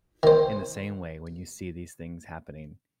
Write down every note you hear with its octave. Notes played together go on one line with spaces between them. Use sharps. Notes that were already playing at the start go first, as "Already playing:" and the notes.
D#3 C5